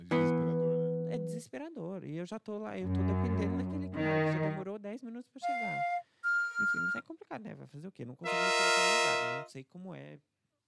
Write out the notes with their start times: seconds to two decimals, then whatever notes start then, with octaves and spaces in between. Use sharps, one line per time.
0.11 E3 B3
2.84 F#2
3.95 D#3
5.42 F5
6.23 F6
8.26 F4 A#4 D#5 E5